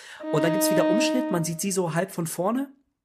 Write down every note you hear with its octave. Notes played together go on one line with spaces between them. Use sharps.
D#4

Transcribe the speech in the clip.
Und dann gibt's wieder Umschnitt, man sieht sie so halb von vorne,